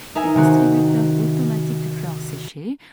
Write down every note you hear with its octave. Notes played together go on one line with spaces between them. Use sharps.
D#4 A#4 E5 G#5
C3 D#3 C4 F#4